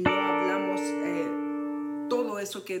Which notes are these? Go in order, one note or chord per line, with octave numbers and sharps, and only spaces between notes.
D4 A4 A#4 D5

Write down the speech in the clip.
no hablamos eh, todo eso que